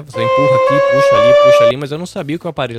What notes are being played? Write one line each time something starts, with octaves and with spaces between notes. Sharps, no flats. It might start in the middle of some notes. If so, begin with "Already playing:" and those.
C5
C#5
D5